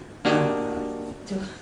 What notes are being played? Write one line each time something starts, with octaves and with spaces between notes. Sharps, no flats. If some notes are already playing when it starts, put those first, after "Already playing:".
A#3 D4 F#4 G4 D#5